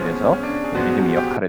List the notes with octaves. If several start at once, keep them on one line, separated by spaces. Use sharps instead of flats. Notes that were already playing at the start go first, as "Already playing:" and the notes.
Already playing: A#2 F3 G#3 B3 C#4
C#4
D4
G#4
G#2 F3 G#3 B3 F#4
G4